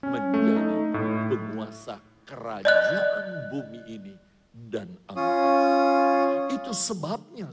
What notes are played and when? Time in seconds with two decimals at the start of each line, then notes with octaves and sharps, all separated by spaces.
0.03 C#4
0.34 A3
0.56 D#4
0.94 A2
2.65 D5 D#5 F#6
5.16 C#4 F4 C#5 D#6